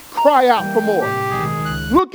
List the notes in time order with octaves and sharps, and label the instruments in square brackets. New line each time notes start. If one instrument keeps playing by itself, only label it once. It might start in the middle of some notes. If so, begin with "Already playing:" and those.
[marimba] A#5
[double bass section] E3 G3 A#3 [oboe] G5
[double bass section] A2 C3 [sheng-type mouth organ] G4
[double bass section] B1 D#3 G#3 [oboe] G#4
[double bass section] C#2 [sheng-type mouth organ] F#6